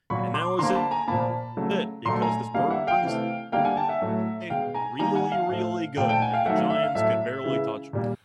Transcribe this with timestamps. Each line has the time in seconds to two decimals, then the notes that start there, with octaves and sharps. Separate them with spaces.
0.10 A#2 F#3 A#3 B5 C#6
0.34 C6 D6
0.59 D3 F3 A#3 A#5 C6
0.75 A5 B5
0.91 G#5 A#5
1.08 A#2 F3 A#3 A5 B5
1.57 C#3 F#3 A3
2.05 A#2 F#3 A3 A#5 C6
2.22 G#5 A#5
2.54 D3 G3 A#3 F5
2.71 E5 F#5
2.87 F5 G5
3.03 C3 E3 A3
3.52 D3 G3 A#3 F5 G5
3.65 F#5 G#5
3.77 G5 A5
3.89 E5 F#5
4.02 A2 F#3 A3
4.50 B2 G#3 F5 G5
4.74 G#5 A#5
4.99 D#3 G3 A#3 G#5 A#5
5.15 F#5 G#5
5.32 F5
5.48 A2 F3 A3
5.97 A#2 F3 A3 F5 G5
6.09 G5 A5
6.22 F#5 G#5
6.34 F5 G5
6.46 D#3 F#3 A3 E5 F#5
6.59 F5
6.70 E5
6.83 F5
6.95 A2 F#3 A3 E5
7.44 C#3 E3 G#3
7.93 A#2 G3 A#3